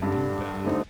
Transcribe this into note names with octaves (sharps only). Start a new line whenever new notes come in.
G2 D3 G3 D4 G4
D3 A3 C4 D#4